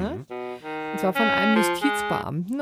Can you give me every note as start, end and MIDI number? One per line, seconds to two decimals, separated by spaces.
0.30 0.54 47
0.63 1.09 51
1.15 1.54 61
1.55 1.75 53
1.82 2.21 56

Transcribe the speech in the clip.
Ne? Und zwar von einem Justizbeamten.